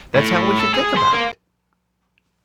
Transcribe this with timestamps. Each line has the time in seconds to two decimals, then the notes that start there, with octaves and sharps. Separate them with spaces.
0.16 A2
0.59 A4
0.74 G#4
0.97 C5
1.13 A#3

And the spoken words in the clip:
That's how we should think about it.